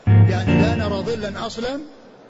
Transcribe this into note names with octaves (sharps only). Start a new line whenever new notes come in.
G#2 F3 A#3
F2 D3 F3 A#3 D4